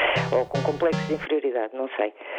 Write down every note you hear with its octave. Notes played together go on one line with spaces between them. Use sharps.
C3 E3
C3 E3
D#3 F#3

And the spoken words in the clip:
ou com complexos de inferioridade, não sei.